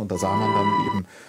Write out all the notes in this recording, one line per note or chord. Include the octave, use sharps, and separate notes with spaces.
E3 G3 D4 B5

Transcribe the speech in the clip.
Und da sah man dann eben